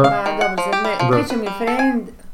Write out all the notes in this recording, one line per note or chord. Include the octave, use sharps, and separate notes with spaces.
F5
D#3
F#5
F3
G4
G3
F3
D4
B4
G3
A4
G#5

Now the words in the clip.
ma dobro, sad me, Da. priča mi je friend